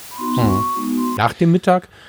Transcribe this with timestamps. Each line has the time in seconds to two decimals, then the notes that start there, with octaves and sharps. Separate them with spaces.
0.11 B5
0.18 B3 D#4 F#4 C6
0.47 C#6
0.75 G#3 B3 D#4 F#4
0.97 C6